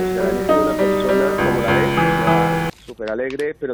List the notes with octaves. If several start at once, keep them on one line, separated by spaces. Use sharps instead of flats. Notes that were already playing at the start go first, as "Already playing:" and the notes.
Already playing: F#3
G3
D#4
G3
G3
C#2
C#2
E3
E3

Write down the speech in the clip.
O sea, Dani ha sido una persona, como la ves, o sea, súper alegre, pero